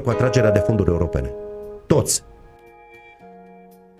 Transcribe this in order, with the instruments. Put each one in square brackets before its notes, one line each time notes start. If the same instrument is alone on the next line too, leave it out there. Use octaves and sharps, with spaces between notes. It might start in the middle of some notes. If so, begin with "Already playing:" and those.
[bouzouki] G#3 D#4 B4 D#5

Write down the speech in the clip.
cu atragerea de fonduri europene. Toți.